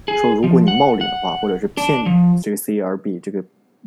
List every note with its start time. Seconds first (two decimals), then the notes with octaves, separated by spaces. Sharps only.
0.08 G#4
0.44 F3
0.68 F#5
1.01 F#5
1.77 D4
2.06 F3